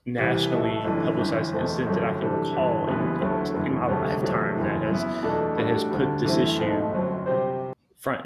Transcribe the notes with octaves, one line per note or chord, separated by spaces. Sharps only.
C2 C3 E3 G3
B1 B2 A3 E4 A4
G1 F#2 E3 A3 D4
G1 F#2 E3
E2 B2 A3 C4
G1 F#2 F#3 A3
C3 E3 G3 D4 A4
G1 G2 E3
F#1 F#2 E3 G3 B3
D2 D3 F#3 A3 E4
F#1 F#2 E3
E1 D2 C3 F#3 A3
E2 C3 F#3 A3 D4
F#1 F#2 E3
F#2 F#3 B3 E4
E2 B2 A3 D4 A4
A2 G3 D4 F#4 A4
D2 D3 G3
F#2 E3 A3 C4 E4
B1 B2 A3 C4
G1 F#2 F#3 C4
C3 G3 C4 G4 C5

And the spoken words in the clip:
nationally publicized incident that I can recall in in my lifetime that has that has put this issue front